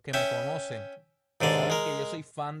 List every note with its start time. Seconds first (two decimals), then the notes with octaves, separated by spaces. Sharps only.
0.13 C#4 E5 G5
1.41 D#2 G#2 D3 D5
1.70 G#3 A#4